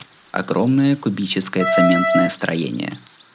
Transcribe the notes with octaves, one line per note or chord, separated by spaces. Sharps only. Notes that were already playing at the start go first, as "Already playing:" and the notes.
E5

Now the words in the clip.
Огромное кубическое цементное строение.